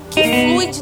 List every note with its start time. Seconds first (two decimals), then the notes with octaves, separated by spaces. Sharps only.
0.17 D#4
0.25 A#3
0.33 B3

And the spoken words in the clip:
que flui de